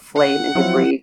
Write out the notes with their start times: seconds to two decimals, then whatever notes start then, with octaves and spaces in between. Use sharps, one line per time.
0.16 F#5
0.55 F3 F#3 C4 E4